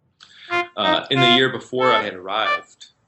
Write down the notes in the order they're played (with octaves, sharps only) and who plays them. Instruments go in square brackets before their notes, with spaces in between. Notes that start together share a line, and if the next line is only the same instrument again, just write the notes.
[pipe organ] F4
D#4
F4
A4
D5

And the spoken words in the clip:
Uh, in the year before I had arrived